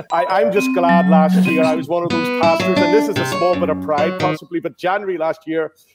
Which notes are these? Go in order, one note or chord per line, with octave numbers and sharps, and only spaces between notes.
B5
D5
C4
F#3
C4
B3
E4
F#3
D4
C3
C#5
F#2
F#3
D#3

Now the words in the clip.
I, I'm just glad last year I was one of those pastors, and this is a small bit of pride possibly, but January last year